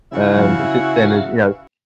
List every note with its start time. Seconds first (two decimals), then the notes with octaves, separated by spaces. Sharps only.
0.12 C#3 E4 F#4 E5 F5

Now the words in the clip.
Um, mm. Since then, as you know,